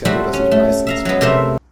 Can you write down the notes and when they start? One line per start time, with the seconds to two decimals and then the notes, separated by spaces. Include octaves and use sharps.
0.05 G3 A3 C4 F#4
0.33 C#4
0.51 A3
0.87 E5 F5 A#5
1.05 F#3 G#3 B3
1.21 C3 A3 A#4 C5 E5 F5